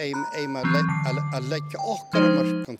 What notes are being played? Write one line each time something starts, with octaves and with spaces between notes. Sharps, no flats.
A#5 B5 F#6
E3 F#3 C4
D3 D6 C7
G5
F3 G#3 D#4 C5